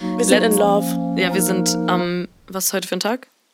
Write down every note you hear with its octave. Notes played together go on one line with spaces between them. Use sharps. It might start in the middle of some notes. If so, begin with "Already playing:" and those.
Already playing: F#3 A#3 D#4 F#4
F3 A#3 C#4
F3 A#3 D#4 A#4